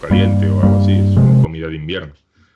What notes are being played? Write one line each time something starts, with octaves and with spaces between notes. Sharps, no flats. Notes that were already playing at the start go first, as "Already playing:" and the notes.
G2 G3 A#3
G2 G3 A#3
C3 F3 G#3